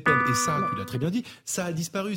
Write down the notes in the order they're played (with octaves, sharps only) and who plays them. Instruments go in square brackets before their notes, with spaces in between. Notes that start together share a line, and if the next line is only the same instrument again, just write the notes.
[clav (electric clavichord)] B3 [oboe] D6